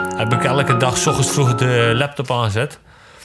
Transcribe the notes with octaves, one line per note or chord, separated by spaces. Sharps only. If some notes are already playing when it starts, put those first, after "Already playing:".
Already playing: F#2 F6
F3 E6
F#3 D#6
C#3 D#6
C#2 E6
E6
D#3 F6